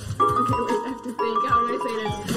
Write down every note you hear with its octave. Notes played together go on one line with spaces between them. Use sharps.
D4 F4 G#4 B4 D6
D#6
B5
D#4 A#4 A#5
D#4 G#4 B4 B5
D6
D6
F4 G#4 B4
B5
G#5